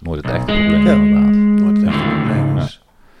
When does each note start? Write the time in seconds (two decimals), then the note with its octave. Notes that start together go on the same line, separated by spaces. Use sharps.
0.25 B1
0.48 G#3
1.90 D#2 A2 D3
2.25 C#2 G#2